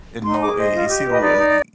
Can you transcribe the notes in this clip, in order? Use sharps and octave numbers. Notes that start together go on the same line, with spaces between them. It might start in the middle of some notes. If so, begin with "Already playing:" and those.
D#4 C6
G#4 D6
C5 D#5
F4
G4
B4 D#5
D#4 D5
D#4